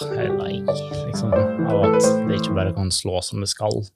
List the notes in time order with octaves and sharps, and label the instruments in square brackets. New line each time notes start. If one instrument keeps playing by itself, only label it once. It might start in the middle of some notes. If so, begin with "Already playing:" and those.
[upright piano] D3 A4
G4
G2 F#4
G4
G2
D3 D5
D3
G2
D5
A2 C5
E3
B4
A2 A4
B4
A2 C5
E3
E3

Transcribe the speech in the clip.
jeg er lei liksom, av at det ikke bare kan slå som det skal.